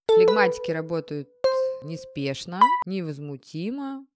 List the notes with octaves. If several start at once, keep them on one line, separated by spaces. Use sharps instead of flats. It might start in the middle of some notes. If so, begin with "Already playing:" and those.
A4
B4
C5
B5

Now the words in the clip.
Флегматики работают неспешно, невозмутимо.